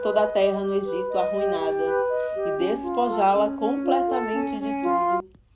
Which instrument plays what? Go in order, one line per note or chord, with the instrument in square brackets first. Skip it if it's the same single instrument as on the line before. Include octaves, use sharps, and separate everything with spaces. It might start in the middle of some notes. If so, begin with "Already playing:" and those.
Already playing: [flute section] B4
D#5
G4
G4
B4
D#5
G4
G4
B4
D#5
G4
C#4
F4
A4
C#4
C#4
F4
A4
C#4
C#4
F4